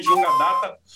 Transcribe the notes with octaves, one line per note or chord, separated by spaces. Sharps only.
C#6
G5
C6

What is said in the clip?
de longa data,